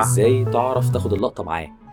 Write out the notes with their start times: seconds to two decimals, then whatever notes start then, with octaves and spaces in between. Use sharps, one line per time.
0.04 B2
0.23 A2
0.46 A4
0.58 A#5
0.75 B2
0.93 F#2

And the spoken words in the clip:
إزاي تعرف تاخد اللقطة معاه؟